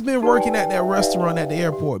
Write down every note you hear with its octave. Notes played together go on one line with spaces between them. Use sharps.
D#4 G4 B4 D5 A5
G5
G#5
G5
E5
F5
D#4 G4 B4 D5 E5
G4